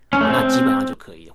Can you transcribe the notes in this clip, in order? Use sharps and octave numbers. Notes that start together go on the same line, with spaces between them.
C#4
A3
C4